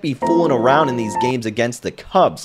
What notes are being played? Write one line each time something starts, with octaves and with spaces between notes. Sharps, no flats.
F3 A3 C4 A#5
A#5
A5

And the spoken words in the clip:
be fooling around in these games against the Cubs.